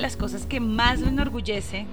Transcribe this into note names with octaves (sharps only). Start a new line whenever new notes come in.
B3
C4
D4
D#4
D4
C#4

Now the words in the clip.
las cosas que más lo enorgullece